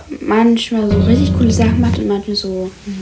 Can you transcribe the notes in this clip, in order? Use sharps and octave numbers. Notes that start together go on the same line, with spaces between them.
G#1 F2 F#3 G#3